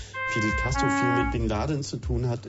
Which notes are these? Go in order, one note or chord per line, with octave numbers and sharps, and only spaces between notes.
C5
C#4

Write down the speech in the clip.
Fidel Castro viel mit Bin Laden zu tun hat.